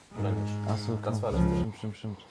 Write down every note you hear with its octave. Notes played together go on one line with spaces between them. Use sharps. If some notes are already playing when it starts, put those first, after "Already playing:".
G#2
C#2 F3